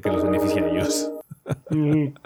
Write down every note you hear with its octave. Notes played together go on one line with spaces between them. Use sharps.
D4 D#4 G#4 A#4 D#5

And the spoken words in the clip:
que los beneficie a ellos.